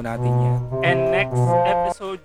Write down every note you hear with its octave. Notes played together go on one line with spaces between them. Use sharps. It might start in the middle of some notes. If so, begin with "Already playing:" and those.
B2
C3
C3
B2
F3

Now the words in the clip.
natin yan. And next episode,